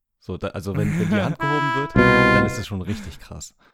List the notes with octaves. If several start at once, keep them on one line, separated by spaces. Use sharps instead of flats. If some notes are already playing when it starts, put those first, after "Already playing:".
E4
C2 B2 F4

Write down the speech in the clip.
So, da, also wenn, wenn die Hand gehoben wird, dann ist es schon richtig krass.